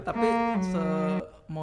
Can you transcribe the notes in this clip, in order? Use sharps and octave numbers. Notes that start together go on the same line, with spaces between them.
A#3
F#3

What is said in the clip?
Tapi se mau